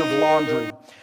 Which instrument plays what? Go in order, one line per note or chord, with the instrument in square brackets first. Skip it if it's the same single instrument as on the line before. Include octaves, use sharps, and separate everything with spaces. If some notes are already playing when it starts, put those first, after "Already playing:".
Already playing: [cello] D#4
[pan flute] G#4
A#4
A#4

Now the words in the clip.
of laundry.